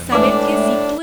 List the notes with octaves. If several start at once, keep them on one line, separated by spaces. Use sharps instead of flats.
A2 G#3 A3 D4 B4 E5 D6